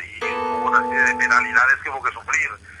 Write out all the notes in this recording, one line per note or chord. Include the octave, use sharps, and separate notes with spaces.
A#3 B3 F#4 A4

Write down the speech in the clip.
Y hubo una serie de penalidades que hubo que sufrir